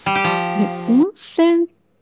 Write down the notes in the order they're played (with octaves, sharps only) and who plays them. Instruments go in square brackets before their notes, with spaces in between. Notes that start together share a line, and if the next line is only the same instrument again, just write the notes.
[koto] G3
G4
F3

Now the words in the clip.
で温泉